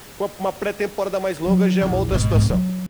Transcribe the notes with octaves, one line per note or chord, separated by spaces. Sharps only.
F#3
A#1 E2
G#1 B2
G#2 B2
F#3